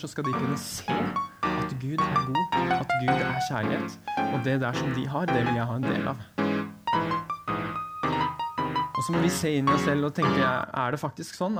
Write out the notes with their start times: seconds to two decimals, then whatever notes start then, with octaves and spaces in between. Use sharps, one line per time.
0.24 C#6
0.32 G#1 G2 D3 F#3 A#3 D6
0.88 G#1 G2 D3 F#3 A#3 G#5
1.16 C#6
1.43 D#2 D#3 F#3 D6
1.98 D#2 D#3 F#3 C#6
2.16 D6
2.35 A#5
2.52 C#2 C3 F3 A#5
2.71 F#5
2.90 F5
3.08 C#2 C3 F3 F#5
3.63 G#2 F3 A3 C#4
4.08 G#5
4.17 G#2 F3 A3 C#4 G5
4.73 D2 C3 E3
5.28 D2 C3 E3 G5
5.46 G#5
5.83 G#2 E3 G#3 C#4
6.38 G#2 E3 G#3 C#4
6.87 A#5
6.92 A#1 G#2 E3 B5
7.11 C6
7.30 D6
7.48 A#1 G#2 E3 D#6
7.76 D#6
8.03 E2 C3 D#3 D6
8.13 A#5
8.21 B5
8.39 A#5
8.57 E2 C3 D#3 B5
8.76 B5
8.95 C6
9.13 E2 C#3 F#3
9.67 E2 C#3 F#3 C#6
10.22 F#2 C#3 E3 G3 D6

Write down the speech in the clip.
så skal de kunne se At Gud er god, at Gud er kjærlighet. Og det der som de har, det vil jeg ha en del av. Og så må vi se inn i oss selv og tenke er det faktisk sånn